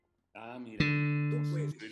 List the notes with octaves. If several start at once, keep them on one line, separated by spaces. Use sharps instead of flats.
D3